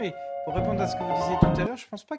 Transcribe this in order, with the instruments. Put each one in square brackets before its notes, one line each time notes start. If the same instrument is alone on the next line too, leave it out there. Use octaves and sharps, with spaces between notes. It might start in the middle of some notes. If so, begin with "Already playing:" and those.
Already playing: [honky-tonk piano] C#5 F5
F#5
[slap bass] A#2 F3 A#3 [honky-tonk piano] C#5 F5
[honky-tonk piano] D#5 F#5
F5 A5
F5 A5
A5 C6
F#5 A#5
[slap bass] D#3 A3 C#4 [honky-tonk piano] C5 D#5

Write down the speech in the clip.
Et pour répondre à ce que vous disiez tout à l'heure, je ne pense pas